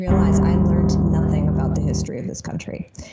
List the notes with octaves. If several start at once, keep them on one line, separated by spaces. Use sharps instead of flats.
G#1 D#2 G3